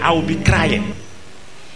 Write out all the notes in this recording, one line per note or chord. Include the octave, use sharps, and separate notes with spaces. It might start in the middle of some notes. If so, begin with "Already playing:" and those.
Already playing: F#2 C#3 F#3
G3
G#3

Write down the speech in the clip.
I will be crying.